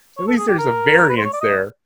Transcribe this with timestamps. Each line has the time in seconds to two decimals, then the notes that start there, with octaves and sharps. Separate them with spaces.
0.17 C#5
0.27 A4
0.37 G#4
0.48 G4
0.58 A#4
1.09 B4
1.17 C5
1.25 C#5
1.33 D5
1.41 D#5